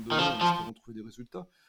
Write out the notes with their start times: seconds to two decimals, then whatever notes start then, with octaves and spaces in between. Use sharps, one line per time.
0.12 D#3
0.19 F3
0.41 F3